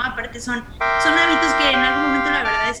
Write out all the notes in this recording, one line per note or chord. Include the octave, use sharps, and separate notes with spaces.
A#4 E5 G5 C6 D6
G4 F5 G5 C6
A5 D6 F6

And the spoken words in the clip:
Aparte son, son hábitos que en algún momento la verdad es